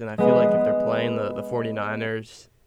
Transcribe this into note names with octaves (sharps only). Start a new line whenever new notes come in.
G#3 B3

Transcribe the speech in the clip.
and I feel like if they're playing the, the 49ers,